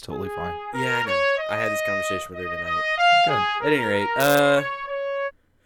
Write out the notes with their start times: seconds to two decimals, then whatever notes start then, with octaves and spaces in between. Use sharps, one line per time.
0.11 G#4
0.74 A#4
1.06 C#5
1.38 D#5
2.33 D#5
2.65 D#5
2.97 F5
3.28 G#4
3.61 A#4
3.93 A#4
4.23 C5
4.56 C#5
4.88 C#5